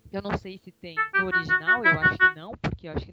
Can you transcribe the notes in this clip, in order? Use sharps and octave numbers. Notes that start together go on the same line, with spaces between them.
A4
G4
F#4
F#4
F#4
E4
F#4
F#4